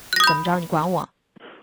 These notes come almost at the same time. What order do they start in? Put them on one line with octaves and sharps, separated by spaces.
F#6 A#6 D#6 G6 B5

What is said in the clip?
怎么着？你管我？